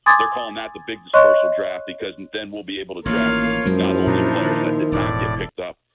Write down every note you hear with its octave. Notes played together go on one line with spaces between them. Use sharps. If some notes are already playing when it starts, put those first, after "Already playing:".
G#5 C6 D6 D#6 G#6 A6
C#5 D#5 C6 C#6 F#6
A1 D#3 A#3 F4 C#5 F5
F#2 F3 F#3 G#3 A#3 E4
A#2 D4 D#4
D#3
E1 A2 D5